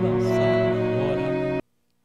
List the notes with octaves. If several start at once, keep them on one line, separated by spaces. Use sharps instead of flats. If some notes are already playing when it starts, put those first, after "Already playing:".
Already playing: A#2 F#3
E4
D#4
C#3 F#3